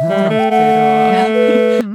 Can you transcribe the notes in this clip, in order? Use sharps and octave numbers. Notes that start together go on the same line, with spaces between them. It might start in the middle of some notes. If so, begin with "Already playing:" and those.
Already playing: E5
G3
A3
G5
A3 F#5
B4